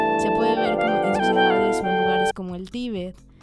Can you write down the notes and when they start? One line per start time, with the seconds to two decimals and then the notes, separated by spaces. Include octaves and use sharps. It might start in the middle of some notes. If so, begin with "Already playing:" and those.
Already playing: G2 E3 A3 A5
0.55 D3 F3 B3 D4 G4 G5
0.66 F5
0.77 F5
0.88 G5
1.04 F5
1.15 A5
1.19 B2 B3 E4 A4 G5
1.35 G5
1.50 F5
1.82 D3 G3 D4 A4 G5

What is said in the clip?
se puede ver como en sociedades o en lugares como el Tíbet,